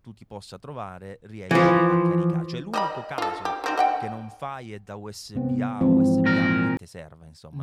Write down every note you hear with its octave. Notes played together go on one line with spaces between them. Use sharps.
E3 F3
G3 D#5 B5
F4 A4
G4
F#3 C4 D#4
D#5 F#5 G5
C3 B3 C4
G#2 E3 F3 C4
A#2 A#4